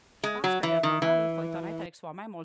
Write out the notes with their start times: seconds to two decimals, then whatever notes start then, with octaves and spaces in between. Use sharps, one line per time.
0.23 G#3
0.44 F#3
0.63 E3
0.83 D#3
1.02 E3